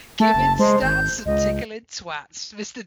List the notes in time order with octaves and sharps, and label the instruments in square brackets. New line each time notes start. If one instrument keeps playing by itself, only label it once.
[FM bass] A3 [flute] A5
[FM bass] F#1
[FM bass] G#3 [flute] C5
[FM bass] G#1 [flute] G6
[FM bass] C#2 [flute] D#5